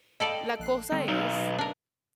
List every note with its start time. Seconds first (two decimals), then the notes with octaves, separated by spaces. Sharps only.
0.20 E4 A4 D5 D#5 F5 G5
0.59 A#1 F#6 C7
0.92 D3 G3 C4
1.08 B1 D#4
1.58 D4 A#4